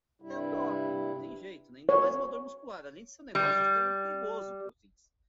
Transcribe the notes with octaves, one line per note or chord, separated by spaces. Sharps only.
G2 C3 G3 E4
C#5
G3